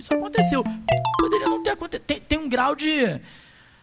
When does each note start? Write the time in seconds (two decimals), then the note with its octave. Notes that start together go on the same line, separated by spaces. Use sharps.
0.11 D4 D5
0.38 F3 F5
0.66 A3
0.89 E5
0.91 B2 F5
1.05 A5
1.14 C6
1.19 E4 D6
1.33 C6
1.46 E4 A5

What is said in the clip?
Isso aconteceu. Poderia não ter acontecido. Tem, tem um grau de